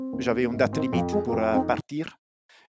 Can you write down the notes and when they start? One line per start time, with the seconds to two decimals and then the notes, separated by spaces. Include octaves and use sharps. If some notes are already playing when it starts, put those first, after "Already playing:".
Already playing: C4
0.13 D#2
0.33 C4
0.53 G#1
0.73 D#3 C4
0.93 F2 F3
1.12 G#3 G#4
1.26 A#3
1.32 F2
1.52 C4 D#4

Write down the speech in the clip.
j'avais une date limite pour euh, partir.